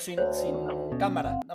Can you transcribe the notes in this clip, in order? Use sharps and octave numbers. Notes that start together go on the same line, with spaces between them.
D2 C5 C#5
B2 C#4
G1 C4 F5 F#5